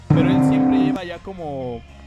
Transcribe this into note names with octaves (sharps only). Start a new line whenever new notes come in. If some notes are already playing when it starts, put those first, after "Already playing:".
D3 C4